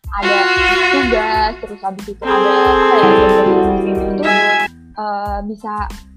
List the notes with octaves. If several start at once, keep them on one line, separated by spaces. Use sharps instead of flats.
F4 F#4
C4 G#4 A4
G3 E4
E4 F#4
D#3
G#3 E5 G#5